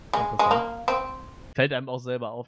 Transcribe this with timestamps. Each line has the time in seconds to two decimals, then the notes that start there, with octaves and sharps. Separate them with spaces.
0.13 G#3
0.39 G#3
0.51 A#3
0.88 C4